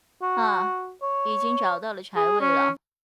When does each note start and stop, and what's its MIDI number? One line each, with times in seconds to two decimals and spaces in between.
0.22 0.93 66
1.02 1.75 73
2.16 2.41 68
2.41 2.70 61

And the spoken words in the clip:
啊，已经找到了柴位了，